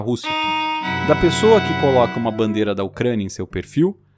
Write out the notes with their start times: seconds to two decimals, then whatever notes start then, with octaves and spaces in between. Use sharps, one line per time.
0.23 D#4
0.82 F#2 C3 E4 F#5
2.30 E4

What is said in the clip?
Rússia. Da pessoa que coloca uma bandeira da Ucrânia em seu perfil,